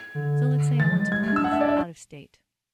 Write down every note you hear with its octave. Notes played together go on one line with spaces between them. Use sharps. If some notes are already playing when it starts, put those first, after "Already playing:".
Already playing: G#6
D3
E3 A6
F#3
G#3
G#3 G#6
A3
G#6
D4 E6
F#5
E5
D5
E5